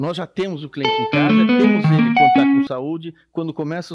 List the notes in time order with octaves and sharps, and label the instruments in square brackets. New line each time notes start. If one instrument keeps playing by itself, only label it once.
[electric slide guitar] A4
D3
A3
B3
G#3
D#3
A#3
F#5
C#4